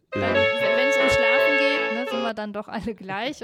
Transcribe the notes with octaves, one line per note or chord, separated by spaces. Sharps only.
C5 D#5
E3 G#3 C4
A4 C#5
C3 A4 C#5
E3 G#3 C4
C3
E3 A3 C#4
A4
C3 G#4 C5